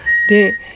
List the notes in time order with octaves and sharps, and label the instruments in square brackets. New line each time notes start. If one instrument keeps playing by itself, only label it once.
[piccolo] A#6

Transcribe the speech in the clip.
で、